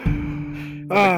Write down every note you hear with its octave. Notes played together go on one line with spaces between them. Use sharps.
D3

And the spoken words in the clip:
Ah.